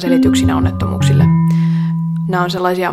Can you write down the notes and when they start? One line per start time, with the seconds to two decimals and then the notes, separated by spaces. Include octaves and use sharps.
0.06 C4
0.25 F#2
0.44 F#2
0.63 F#2
0.81 F#2
1.00 C#3
1.19 E3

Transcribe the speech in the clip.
selityksinä onnettomuuksille. Nämä on sellaisia